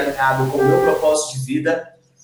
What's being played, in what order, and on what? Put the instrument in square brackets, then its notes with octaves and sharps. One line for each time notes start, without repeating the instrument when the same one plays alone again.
[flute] G4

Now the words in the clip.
alinhado com o meu propósito de vida